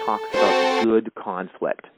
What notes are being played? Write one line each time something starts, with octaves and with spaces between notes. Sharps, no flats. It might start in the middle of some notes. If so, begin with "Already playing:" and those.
Already playing: A4
C4 F#4 A4 C5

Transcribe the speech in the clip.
talks about good conflict.